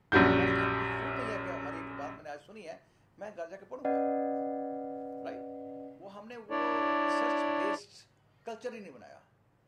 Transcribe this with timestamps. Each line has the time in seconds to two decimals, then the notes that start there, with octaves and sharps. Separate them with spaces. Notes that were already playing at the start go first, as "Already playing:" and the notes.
0.12 A#1 F#2 G3 F#4 G6
3.85 C#4 B4 D5 D#5 F#5
6.51 D4 E4 C#5 D5